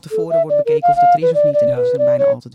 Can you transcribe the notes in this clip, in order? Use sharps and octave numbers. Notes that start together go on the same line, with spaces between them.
A4
E5
D5
A#4
F5
F5
B4
D5
D5
B4
D5
C#5